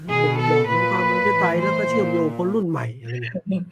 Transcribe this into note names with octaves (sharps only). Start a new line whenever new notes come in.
B2 G#4
A4
A#2 B4
A2 E3
C5
A#2